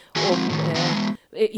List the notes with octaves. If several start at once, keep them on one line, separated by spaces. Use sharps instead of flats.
D#3 F#4 G#4 D#5 E5 G#5
G#3 C4
A2 D#3
D#3 B3 D4 D#5 G5
G#3 B3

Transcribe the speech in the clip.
om i